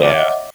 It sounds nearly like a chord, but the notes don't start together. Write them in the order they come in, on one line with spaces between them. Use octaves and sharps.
D6 C#5 E5 F#5 D#5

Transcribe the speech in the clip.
yeah.